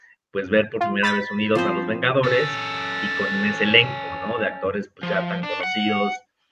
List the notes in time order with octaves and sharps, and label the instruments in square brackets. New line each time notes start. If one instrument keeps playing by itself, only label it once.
[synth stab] F4
B5 A6 B6
[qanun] F3 C4 C5
[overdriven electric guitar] C#4 A4
[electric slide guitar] F3
D4
F#5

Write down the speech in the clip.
pues ver por primera vez unidos a los Vengadores y con ese elenco, ¿no? De actores pues ya tan conocidos,